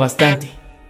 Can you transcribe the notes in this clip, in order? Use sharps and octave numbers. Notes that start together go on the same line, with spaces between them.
G3